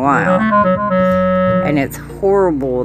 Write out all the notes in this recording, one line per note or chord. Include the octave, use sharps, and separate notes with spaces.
E3
F#3
A3
G#3
F#3
G#3
F#3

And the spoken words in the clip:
while. And it's horrible